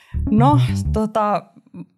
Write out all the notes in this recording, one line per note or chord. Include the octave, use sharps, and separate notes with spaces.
D1
C#4
C#3
B2
G2
D2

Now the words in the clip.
No, tota,